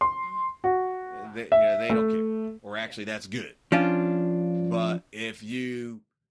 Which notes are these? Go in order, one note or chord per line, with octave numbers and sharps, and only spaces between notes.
C6
F#4
E5
A3
F3 C#4 D4 F4